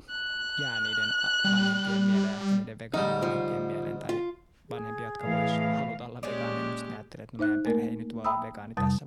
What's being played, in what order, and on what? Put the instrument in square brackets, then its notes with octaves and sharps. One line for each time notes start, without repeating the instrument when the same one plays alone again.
[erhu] F#6
[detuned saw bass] G3
[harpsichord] D2 G#2 G3 [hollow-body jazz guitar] D#4
[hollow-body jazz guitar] F3
F4
[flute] G#4
[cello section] A2 E3 F5
[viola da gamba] A#2 G#3 G4 [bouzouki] C#4 D4 D5
[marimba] D#4 C5 E5 F#6
A3 A#3 A#4
E5 G5 A#5 B5 D#6 E6
F2 C3 G3 A5 D#6 A6